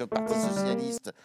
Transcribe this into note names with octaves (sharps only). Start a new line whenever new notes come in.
A3
A#3
A3
G3
G3
A#3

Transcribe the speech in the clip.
le Parti socialiste,